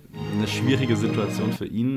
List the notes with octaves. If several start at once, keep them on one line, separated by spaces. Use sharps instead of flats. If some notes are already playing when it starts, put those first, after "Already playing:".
G#2 D#3 G#3 A#5
C6
A#2 F#3 A#3 D#4 D#6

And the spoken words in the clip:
eine schwierige Situation für ihn.